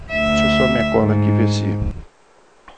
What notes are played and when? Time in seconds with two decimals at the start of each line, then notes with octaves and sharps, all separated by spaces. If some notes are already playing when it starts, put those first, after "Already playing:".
0.13 D2 E5
0.99 G#2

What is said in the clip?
deixa eu só minha cola aqui ver se